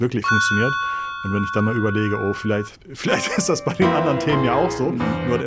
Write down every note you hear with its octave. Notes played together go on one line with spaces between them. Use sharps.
C#6 F6 F#6
C4 D5
F2 A#3 C4 E4 B4 E5
A1 G#4 C6
E2 G2 C5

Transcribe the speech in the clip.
wirklich funktioniert. Und wenn ich dann mal überlege, oh, vielleicht, vielleicht ist das bei den anderen Themen ja auch so. Mhm. Nur hat er